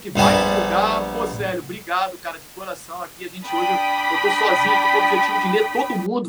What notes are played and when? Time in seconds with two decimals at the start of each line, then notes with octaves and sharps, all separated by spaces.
0.16 A#1 G3 B3 G#5 A5
3.45 D4 G5 B5 D#6 B6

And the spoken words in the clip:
que vai divulgar. Pô, Célio, obrigado, cara, de coração aqui. A gente hoje, eu tô sozinho aqui com o objetivo de ler todo mundo.